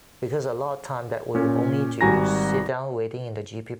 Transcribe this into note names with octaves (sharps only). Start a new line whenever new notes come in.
A#2 C#4
G#1 G3 F#4 G#5 A#5 A#6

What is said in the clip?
because a lot of time that we only to sit down waiting in the GP